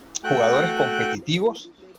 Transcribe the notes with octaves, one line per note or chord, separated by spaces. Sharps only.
A3 F#4 G5 F#6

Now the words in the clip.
jugadores competitivos